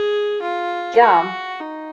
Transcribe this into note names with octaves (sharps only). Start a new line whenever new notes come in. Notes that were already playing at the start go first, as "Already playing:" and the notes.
Already playing: G#4
F4
F#4
D#4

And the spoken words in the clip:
ja,